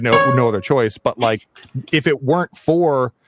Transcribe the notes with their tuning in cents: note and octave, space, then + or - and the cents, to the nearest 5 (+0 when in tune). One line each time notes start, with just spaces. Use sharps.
C#5 -5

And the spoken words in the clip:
no no other choice, but like if it weren't for